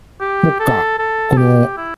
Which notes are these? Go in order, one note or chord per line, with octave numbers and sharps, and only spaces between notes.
G4
A4
A4
G4
E4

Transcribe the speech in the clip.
もっか、この、